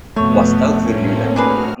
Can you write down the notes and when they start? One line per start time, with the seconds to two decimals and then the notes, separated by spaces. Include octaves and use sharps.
0.16 F2 B2 A3 B3 C#5
0.84 A2 A#3 C4 C#4
1.36 D4 F#4 G#4 B4 F6